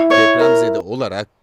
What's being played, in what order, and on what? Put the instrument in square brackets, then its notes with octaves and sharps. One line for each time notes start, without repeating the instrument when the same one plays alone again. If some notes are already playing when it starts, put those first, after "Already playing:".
Already playing: [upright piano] E4
[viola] C#5
A#4